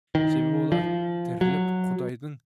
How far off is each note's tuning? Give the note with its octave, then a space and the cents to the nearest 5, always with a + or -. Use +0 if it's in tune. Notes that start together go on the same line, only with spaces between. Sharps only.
D#3 +20
F3 -15
F#3 -10